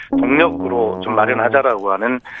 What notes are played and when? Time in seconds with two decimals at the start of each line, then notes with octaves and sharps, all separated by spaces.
0.12 E2 C#4
0.59 F#2
1.07 A2